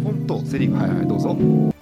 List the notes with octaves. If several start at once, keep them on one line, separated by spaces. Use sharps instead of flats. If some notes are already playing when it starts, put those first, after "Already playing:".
Already playing: C3 D#3 A#3
C#4
C#3 F#3 A3 C4 D#4
C#4
F4
D#4
D#3 A3 C4 F#4